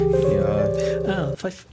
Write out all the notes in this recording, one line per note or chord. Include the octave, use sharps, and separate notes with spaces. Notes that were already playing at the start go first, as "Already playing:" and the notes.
Already playing: C#2 C#3 E3 G4 G#4
C5
C#5
D5